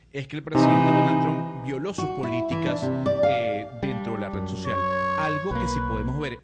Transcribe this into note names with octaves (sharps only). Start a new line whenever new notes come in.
C3 E3 D#4 G#5
F#4
E4
E3
D4
C3
D5
F5
G3 D4
F#2
C#5
B1 A#3 B4